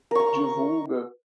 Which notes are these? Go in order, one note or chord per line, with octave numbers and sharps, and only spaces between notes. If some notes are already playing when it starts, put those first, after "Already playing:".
A#4 A#5 C#6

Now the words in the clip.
divulga